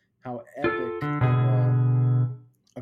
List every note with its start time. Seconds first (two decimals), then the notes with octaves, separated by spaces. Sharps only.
0.64 F4 A4
1.02 D3
1.21 B2 D3 G#4